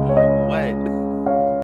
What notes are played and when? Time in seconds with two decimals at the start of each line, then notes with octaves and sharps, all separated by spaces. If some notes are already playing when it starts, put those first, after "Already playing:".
Already playing: C#2 C#3 G#3
0.09 C#5
0.17 D#5
1.26 C#5 F5